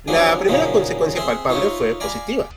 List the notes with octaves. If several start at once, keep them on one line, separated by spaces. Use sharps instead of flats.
F3 F#3 C4 D4 D#4 G#4
A#2 C#3 F3 F#3 D#4 E4
C4 G#4 E5 C6
D#4 F4 C5 C#5 E5
D5 F5 G#5 A#5 B5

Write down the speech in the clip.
La primera consecuencia palpable fue positiva.